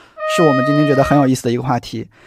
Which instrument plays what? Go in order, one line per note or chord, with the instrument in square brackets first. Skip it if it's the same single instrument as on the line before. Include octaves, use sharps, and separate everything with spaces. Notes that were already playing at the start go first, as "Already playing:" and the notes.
[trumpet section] D#5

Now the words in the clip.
是我们今天觉得很有意思的一个话题，